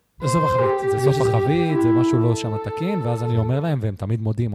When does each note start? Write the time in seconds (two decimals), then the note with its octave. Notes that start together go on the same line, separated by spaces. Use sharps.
0.23 C5
0.60 G4
1.70 E4
2.06 A4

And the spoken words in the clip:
זה סוף החבית. זה סוף החבית, זה משהו לא שם תקין, ואז אני אומר להם, והם תמיד מודים,